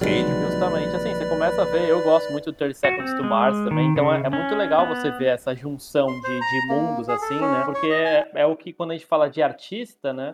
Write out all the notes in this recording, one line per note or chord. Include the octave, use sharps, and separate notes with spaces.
A#1 C3 D#3 F#3 G#3 B4 D5
F#4
C4
G#3
D#3
C#3
C#4
B3
C6
C5
A#5
A#3
G#4
A4
C#4
C#5
D#5
G#5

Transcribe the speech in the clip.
Cage. Justamente, assim, você começa a ver, eu gosto muito do 30 Seconds to Mars também, então é, é muito legal você ver essa junção de, de mundos, assim, né? Porque é, é o que quando a gente fala de artista, né?